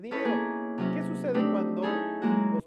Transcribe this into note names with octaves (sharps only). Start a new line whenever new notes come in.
C#4 D#4 E4 A4 B4 C#5
A#3 B3 G#4
C3 F#3 C#4
A3 C4 D4 D#4 G4
C#4 D#4 E4 G#4 A4 C#5
F#3 G#3 A#3 F#4